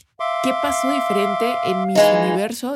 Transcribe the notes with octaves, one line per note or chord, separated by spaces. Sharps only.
E5 F5 C6 D6
E3 G#3 D#4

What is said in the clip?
¿Qué pasó diferente en mis universo?